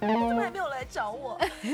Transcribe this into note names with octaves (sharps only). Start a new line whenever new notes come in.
G#3
A3
A#3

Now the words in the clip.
你怎么还没有来找我？